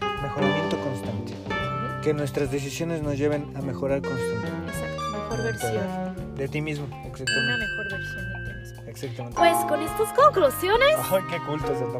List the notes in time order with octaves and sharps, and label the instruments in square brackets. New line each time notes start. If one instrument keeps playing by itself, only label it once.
[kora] G#4
G2 D5
A4 D5
[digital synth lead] A#4
A#4
E3
C#5
D6
G#3
G6
F#5
F#3
[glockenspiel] G6 G#6 E7 F#7
[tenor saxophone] C3 [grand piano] A3 E4 F4 [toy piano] F5 G#5 C6
[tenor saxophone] G#4
[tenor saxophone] D#4 [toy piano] D5
[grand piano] C#4 F#4 A#4